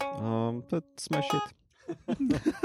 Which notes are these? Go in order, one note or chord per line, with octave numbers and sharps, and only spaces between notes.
C#4
C#4
G#4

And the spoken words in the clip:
Um, to je smešet.